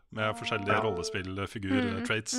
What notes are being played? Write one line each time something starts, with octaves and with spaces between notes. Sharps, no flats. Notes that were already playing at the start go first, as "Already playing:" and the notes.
A#3
A4 E5 E6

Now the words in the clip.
med forskjellige Ja. rollespillfigur-traits.